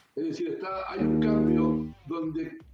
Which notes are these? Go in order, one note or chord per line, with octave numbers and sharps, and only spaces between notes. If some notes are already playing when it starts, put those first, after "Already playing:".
D#2